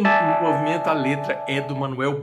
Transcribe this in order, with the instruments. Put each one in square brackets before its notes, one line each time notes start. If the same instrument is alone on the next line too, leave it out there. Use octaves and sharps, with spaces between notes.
[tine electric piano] D5 E5 G#5 A5